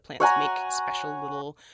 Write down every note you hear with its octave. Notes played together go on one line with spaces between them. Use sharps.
C#5 F#5 G#5 A#5